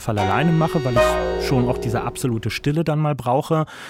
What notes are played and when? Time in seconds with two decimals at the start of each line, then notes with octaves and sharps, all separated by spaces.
0.17 F#4 G#4 A#4 F#5 A#5
0.96 A#1 D#4 C5 D#5 F#5